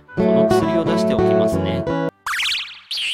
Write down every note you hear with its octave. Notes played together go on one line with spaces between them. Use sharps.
A2 F#3 A3
A2 F#3 A3 F#4
E4
A2 F#3 A3 E4
A2 F#3 A3 F#4
F#2 E3 C#4
E3 C#4 B4